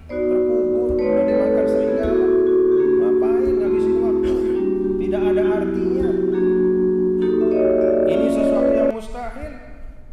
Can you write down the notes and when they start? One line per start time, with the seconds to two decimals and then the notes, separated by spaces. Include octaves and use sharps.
0.09 B3 D#4 F#4 C5 D5
0.99 A3 C4 D#4 B4 C#5
1.28 A4 B4
1.58 G4
1.88 B3 E4 G#4
1.96 A4
2.03 F#4 G#4
2.18 F#4
2.47 F#4
2.71 G4
2.76 A#3 D4 F#4 G#4
3.65 A3 C4 E4 F#4 G#4
4.55 G3 A#3 D4 F#4 G4
4.84 G4
5.14 F#4
5.43 F#3 B3 E4 G4
5.73 F#4
6.03 G4
6.32 F#3 A#3 D4 F#4 G#4
7.22 A#3 D#4 F#4 G4 A4
7.41 E5
7.51 C#5 D#5
7.81 D5 E5
8.11 A#3 C#4 F4 D5 E5
8.33 C#5 D#5
8.55 B4 C#5